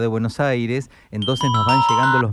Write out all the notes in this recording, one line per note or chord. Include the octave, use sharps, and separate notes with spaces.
G7
B5
E6
A#5
C6
F#6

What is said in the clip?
de Buenos Aires, entonces nos van llegando los